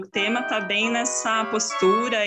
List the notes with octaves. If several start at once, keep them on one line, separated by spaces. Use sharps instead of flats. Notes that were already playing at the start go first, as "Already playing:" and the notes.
G3 A3 D#4 E5 G5
G#3 F#4 B4 D#5 B5 D#6
G4 C#5 E5 F5 B5
D4 C#5 E5 C#6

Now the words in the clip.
tema está bem nessa postura